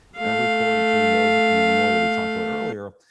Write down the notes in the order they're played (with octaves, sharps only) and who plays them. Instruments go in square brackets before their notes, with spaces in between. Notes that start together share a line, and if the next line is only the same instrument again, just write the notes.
[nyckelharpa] A3 F5